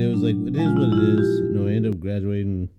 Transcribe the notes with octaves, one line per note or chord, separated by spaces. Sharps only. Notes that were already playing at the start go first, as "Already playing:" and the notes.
Already playing: A#2 F#3
D4
A#2 F3 G#3
F4
E4
E4
F4
G4